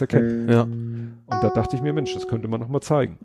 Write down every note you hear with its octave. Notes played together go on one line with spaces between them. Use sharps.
A#2
F#4